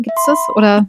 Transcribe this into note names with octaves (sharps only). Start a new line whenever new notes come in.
E5
C6
B5